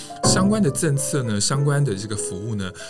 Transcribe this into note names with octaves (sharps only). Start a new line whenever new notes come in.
C2 A2 F#4 C5 C#5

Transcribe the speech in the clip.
相关的政策呢，相关的这个服务呢，